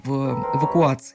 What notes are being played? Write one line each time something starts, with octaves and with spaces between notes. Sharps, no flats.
D#3 A4 B4
D#3 A#4 C5
G2 B4 C#5